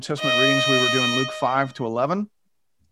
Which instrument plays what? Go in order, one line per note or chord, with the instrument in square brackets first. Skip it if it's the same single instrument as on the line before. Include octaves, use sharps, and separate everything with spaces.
[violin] D#5